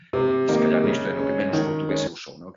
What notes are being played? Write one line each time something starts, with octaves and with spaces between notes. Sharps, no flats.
C3
D#3 A#3 D#4
C#3
G#3 C#4
D#3
G#3 C#4